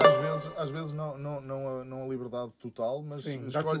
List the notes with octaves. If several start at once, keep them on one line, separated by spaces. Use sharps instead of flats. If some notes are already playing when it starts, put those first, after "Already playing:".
C5 D5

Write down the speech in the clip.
Às vezes, às vezes não, não, não, a, não a liberdade total, mas Sim, escolhe-